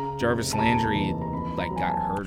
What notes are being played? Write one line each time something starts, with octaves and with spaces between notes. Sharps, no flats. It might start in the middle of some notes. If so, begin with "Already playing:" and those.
Already playing: C#3 A#5
F1
A5
D#2 A#5
E3
A#5
F2 B5
A#5
F#3
G#5
A5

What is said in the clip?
Jarvis Landry like got hurt.